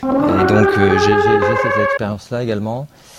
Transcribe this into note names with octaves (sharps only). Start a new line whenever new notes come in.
C4
C#4
D4
E4
F#4
G4
G4
G#4
C5
C#5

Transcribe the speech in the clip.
et donc euh, j'ai cette expérience-là également.